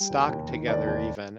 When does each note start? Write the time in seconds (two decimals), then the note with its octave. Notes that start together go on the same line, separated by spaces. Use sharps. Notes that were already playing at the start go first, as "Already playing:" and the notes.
Already playing: G3 G5
0.10 D#2
0.29 D#2
0.49 D#3
0.68 D#2 D5
0.87 D#2